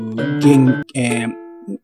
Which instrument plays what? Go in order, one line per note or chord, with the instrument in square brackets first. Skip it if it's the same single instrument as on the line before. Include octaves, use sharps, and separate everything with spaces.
[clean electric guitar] D3 [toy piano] C#5
[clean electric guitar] C3 [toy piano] D#4
[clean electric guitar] D3 [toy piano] C#5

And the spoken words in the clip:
現、えー